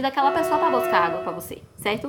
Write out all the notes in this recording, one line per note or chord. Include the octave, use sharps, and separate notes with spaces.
F#4 E5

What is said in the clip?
daquela pessoa para buscar água para você, certo?